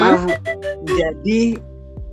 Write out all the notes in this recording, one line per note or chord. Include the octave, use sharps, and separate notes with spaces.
E5
E5
E5
D5
F#4